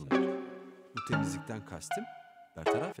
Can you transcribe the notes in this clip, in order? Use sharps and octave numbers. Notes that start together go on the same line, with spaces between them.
F#3 C4 F#4 G4 C#5
D6 E6
D#3 C#4 A5 F6
F5 F#5
E4 G#4 C#5 D#5 F#5